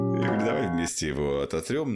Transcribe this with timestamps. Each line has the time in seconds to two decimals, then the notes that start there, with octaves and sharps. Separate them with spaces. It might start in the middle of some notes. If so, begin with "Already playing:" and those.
Already playing: A#2 F#3 C#4 G4
0.22 C#3
0.28 B2
0.39 C#3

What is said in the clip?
Я говорю, давай вместе его ототрем.